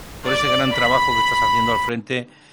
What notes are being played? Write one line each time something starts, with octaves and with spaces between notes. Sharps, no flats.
D5
B5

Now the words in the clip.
por ese gran trabajo que estás haciendo al frente